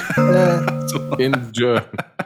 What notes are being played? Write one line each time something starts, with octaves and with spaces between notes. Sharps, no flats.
D3 A#3 C5 D#6 E6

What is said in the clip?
äh, So. In Dörr.